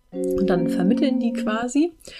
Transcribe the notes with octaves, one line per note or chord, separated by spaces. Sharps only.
F#3 C#4 F#4 C5
F#3 A#3 C#4
A#3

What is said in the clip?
Und dann vermitteln die quasi.